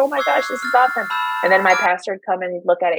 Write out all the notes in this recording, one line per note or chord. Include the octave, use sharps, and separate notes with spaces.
C#6 D6 E6 F#6 G#6 C7
F6 A6
A5 B5 E6 G6 A6 E7
D6 D#6 F6 G#6 A6 D7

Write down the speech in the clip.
Oh my gosh this is awesome and then my pastor would come and he'd look at it.